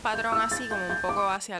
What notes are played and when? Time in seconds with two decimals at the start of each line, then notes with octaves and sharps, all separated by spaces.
0.14 G6
0.32 E6
0.52 A6
0.71 G6
0.90 G6
1.09 D6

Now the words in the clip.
patrón así, como un poco hacia